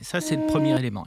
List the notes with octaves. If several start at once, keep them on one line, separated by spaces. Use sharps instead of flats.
D#4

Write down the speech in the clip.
Ça, c'est le premier élément.